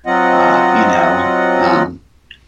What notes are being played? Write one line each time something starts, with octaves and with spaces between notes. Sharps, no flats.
F#3 C4 F4 D#5 F#5